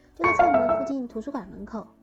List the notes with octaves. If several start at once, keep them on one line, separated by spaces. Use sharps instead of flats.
C#6 C#7
F5 F6
E5 E6
E5 E6